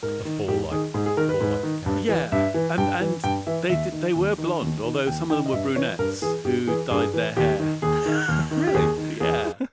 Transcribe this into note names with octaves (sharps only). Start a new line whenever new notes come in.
G#2 A#4
D#3
G#2 G4
D#3 G#4
G#2 G#4
G#4
D#3 A#4
B4
G#2
D#3
G2
E3
G2 E5
E3
G2 G5
E3
G2 G5
E3 E5
D#2 E5
D#3
D#2
D#3
D#2
D#3
D#2 G5
D#3 G5
D#5
G2 E5
E3 C#5
G2 A#4
E3 G#4
G2 G4
E3 G#4
G2 G#4
E3
D#2 G4
D#3
D#2 G#4
D#3
D#2
D#3
G4
D#2 G#4
D#3
E2 G#4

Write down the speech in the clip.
a Thor-like, Thor-like character. Yeah, and and they did, they were blonde, although some of them were brunettes who dyed their hair. really, yeah.